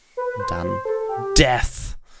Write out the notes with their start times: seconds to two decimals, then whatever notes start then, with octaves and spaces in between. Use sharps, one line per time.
0.17 B4
0.30 B4
0.40 C5
0.63 C5
0.85 A4
1.09 G4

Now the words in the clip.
Und dann Death.